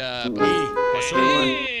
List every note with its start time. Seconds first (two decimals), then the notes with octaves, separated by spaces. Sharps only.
0.24 B2
0.32 G#2
0.40 G2 G#4
0.77 B4
1.14 C3 C5
1.28 D3
1.40 C3